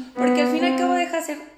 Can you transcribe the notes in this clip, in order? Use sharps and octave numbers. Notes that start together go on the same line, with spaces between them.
B3
C4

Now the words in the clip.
Porque al fin y al cabo deja ser